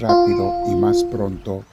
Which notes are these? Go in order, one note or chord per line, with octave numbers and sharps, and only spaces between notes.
F4